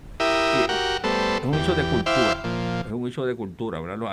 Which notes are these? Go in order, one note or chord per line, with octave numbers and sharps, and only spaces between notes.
E4 G4 A#4 E5 D#6
F#4 G4 A#4 F#5
G3 A3 B3 A4 C5
E2 G4
E4 C5 E5 F5 G5 D6
A#2 F3